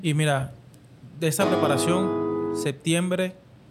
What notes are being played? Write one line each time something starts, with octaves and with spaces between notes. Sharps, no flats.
G#2 D#3 E3 G#3 B3 G#4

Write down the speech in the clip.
Y mira, de esa preparación, septiembre,